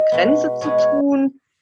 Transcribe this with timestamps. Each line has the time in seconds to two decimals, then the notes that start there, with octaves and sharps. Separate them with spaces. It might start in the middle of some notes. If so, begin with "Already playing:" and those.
Already playing: D#5
0.12 B2 G#3 B3
0.61 B2 G#3 B3 C#5
0.78 C#5